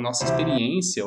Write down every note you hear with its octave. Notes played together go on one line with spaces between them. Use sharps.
D2 C3 E3 C5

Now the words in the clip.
nossa experiência,